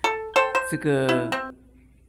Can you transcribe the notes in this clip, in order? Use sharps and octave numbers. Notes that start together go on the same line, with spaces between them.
A4
A4 C5 G5
C5
E4
C4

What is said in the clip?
这个